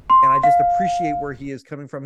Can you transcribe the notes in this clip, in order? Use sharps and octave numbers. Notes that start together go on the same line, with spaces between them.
C6
F5